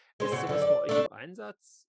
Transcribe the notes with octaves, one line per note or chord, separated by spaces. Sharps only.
G#3 C5
C#3 F#4
F#2 D3
D5
A3 D4